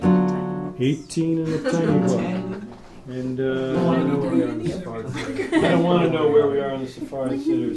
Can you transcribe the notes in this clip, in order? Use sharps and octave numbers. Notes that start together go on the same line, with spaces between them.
D3 F#3 B3 D4 F4
A#2 F#3 D4
A#2 F3 B3
D#3 G#3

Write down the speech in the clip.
in the tiny box. 18 in the tiny book. And I want to know uh, where we are in the Safari. I don't want to know where we are on the Safari Sitter.